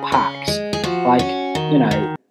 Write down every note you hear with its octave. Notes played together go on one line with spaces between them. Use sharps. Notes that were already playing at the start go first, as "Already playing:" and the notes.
Already playing: C#3 G#4
C#4
G#3
G#4
F3 F#4
C#4
D#3
D#3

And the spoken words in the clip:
packs. Like you know,